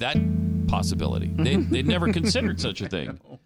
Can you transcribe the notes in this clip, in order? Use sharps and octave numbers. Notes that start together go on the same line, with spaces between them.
F2 E3 G3 A3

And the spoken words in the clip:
that possibility. They, they'd never considered such a thing.